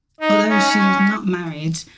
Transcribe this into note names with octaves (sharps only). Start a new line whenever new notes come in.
D#4
C#4
C#4